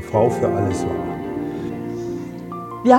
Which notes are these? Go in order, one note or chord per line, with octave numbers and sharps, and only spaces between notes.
A#2 F3 G#4
G4
F4
C3 F3 D#4
G4
F4
F4
C3 D#3 G4
D4
D#4
A#2 F3 F4
C3 F3